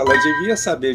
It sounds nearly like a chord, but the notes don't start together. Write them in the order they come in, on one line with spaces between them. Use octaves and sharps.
B5 G6 A#6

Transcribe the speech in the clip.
ela devia saber